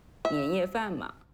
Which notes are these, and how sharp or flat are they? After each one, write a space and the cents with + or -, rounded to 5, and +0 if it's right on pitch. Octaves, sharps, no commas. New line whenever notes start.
E5 -30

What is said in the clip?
年夜饭嘛。